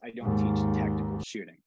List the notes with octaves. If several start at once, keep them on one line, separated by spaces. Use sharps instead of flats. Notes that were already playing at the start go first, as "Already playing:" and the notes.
D#2 G#2